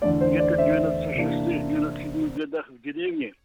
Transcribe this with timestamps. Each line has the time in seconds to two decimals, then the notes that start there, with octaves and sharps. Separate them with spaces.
0.02 E2 D3 A3 D5
0.21 C5
0.39 D5
0.58 C5 E5
1.14 C3 E3 A#3 D4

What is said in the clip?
где-то в 96-97 годах в деревне.